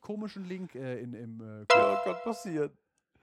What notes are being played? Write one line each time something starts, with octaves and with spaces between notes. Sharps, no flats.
B4 E5 F5 C6 E6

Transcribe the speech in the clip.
komischen Link äh, in, im äh, Kopf. Ja, kann passieren.